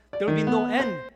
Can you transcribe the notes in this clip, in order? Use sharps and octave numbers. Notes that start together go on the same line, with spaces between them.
D5
D#3
B3
C5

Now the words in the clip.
there will be no end